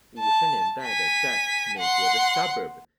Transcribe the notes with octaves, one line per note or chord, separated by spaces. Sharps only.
A5
G#5 B6
F#5 C6